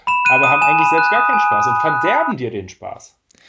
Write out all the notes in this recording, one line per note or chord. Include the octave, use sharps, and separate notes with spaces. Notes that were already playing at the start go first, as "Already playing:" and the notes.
B5 E7
F#6 D#7
D#6 D#7
G#5 E7
B5
F#6
D#6
G#5
D#6
B5
F#6
B5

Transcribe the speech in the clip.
aber haben eigentlich selbst gar keinen Spaß und verderben dir den Spaß.